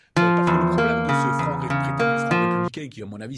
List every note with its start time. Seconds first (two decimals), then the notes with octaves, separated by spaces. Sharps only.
0.16 F3
0.47 E2
0.78 A#3
1.09 C#3
1.39 E2
1.70 C#3
1.99 A#3
2.31 F3